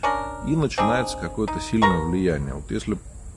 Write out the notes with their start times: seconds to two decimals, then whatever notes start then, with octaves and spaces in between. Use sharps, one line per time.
0.03 C#4 D4 A#4
0.78 C4 D4 D#4 G#4
1.48 D#4
1.82 B2 A#4 A#5 C#6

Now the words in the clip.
и начинается какое-то сильное влияние. Вот если